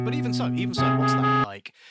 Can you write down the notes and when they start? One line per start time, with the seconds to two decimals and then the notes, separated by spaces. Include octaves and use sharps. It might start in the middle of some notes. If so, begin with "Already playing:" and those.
Already playing: B2
0.78 C3 G#4
1.00 G#4
1.23 G#4